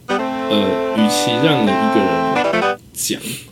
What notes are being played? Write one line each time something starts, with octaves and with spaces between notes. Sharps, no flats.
G3 B3
A3 C4
B3 D4
A3 C4
B3 D4
E3 G3
F3 A3
G3 B3